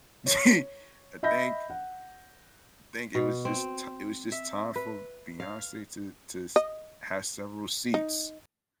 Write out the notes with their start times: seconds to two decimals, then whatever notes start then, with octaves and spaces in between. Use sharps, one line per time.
0.26 C#5
1.23 D#5 E5 B5 G6 A#6
1.70 F#5
3.15 B2
3.45 C4
4.32 E5
4.76 B4
5.40 F5
6.56 D#5
7.94 D#4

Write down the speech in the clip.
I think I think it was just it was just time for Beyonce to to have several seats.